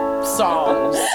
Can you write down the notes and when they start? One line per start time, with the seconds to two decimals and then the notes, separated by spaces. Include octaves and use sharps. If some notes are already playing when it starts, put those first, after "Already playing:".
Already playing: A3 C#4 E4 A5
0.66 A3 E4 G5